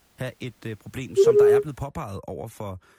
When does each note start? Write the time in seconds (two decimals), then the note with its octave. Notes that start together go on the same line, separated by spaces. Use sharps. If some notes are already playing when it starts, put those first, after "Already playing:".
1.17 G4
1.25 A#4
1.33 G#4